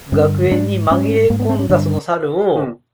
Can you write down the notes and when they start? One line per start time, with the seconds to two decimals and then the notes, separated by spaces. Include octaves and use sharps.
0.12 G2 D3 C#4
0.51 G#2 D4
0.90 G#2 C#4
1.30 G#2 A#3
1.40 B3
1.49 C4
1.59 C#4
1.69 G2 D3 D4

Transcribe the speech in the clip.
学園に紛れ込んだその猿うをん。